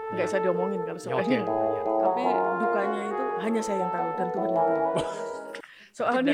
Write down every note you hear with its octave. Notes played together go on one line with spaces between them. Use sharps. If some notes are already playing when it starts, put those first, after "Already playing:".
Already playing: A4
D#4
F#4
A#3
A#3
D#4
A#3 G#4
D#4
A2
A#3
A2
F#3
F#2 F4
C#3
A#3
C#3 F#4
A#3
G#4
F#2
A2 A4
B3
F#3
B3
B3
A2
E3 A#4
C#4
B4
G#3
G#3 A#4
C#4